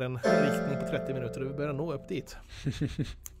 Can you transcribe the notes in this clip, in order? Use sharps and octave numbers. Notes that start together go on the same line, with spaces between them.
F3 G3 A3 C5 C#5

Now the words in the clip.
en riktning på 30 minuter och vi börjar nå upp dit.